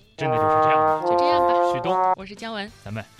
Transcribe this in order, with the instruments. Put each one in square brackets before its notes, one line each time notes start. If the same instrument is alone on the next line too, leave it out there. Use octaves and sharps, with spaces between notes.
[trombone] D#3
F3
F#3